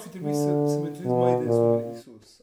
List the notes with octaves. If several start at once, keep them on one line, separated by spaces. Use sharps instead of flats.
D3
B2
A#2